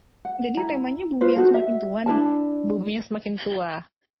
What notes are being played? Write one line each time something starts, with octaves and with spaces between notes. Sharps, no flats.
F#5
E4 A#5
F4 B4 C5
D#4 F#4 A4
E5
D4 E4 A#4 A5